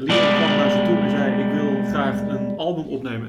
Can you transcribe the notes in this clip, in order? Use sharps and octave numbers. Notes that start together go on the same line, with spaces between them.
B2 G3 G#3 D5